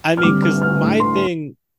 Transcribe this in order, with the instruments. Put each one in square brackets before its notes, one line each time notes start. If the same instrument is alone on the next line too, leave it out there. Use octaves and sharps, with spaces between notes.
[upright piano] F6
D3 G3 C4 D6
F6
F6
A2 A3 D4
C6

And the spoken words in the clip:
I mean, because my thing